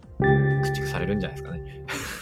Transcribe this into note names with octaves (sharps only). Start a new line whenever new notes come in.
C#2 G4 A6